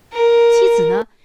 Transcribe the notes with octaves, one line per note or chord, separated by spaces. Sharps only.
A#4